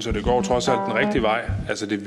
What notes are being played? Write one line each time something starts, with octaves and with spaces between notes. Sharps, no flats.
G#3
G#3
G3
F3
G3
G#3
G3
G2
G2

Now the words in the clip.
Så det går trods alt den rigtige vej. Altså, det